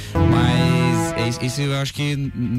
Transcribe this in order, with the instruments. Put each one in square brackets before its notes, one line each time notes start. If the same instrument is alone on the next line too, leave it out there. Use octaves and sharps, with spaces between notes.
[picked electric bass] F1 F#2 D3 [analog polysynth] E3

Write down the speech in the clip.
Mas é isso eu acho que